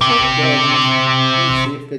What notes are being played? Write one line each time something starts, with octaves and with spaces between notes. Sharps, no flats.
C3 G4